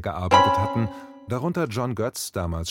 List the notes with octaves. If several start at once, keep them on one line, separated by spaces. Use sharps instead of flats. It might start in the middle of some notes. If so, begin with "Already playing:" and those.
C4 C#4 B5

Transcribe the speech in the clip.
gearbeitet hatten, darunter John Götz, damals